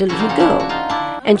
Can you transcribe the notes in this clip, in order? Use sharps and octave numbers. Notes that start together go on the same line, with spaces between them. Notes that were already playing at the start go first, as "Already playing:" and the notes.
C#3 F3 A#3 E4 F#4
D#4 F4
C#4 D#4
D4 E4
F#4
D#4 F4
D4 E4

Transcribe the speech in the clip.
a little girl. And